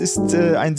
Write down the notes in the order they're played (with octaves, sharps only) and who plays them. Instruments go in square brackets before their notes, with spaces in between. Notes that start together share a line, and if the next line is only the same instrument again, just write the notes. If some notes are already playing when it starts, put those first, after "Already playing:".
Already playing: [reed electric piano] F#4 G#4
[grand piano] G#1 G#2 D#3 G3